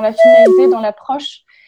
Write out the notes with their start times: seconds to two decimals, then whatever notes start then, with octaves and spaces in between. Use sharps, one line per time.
0.19 E5
0.46 F#4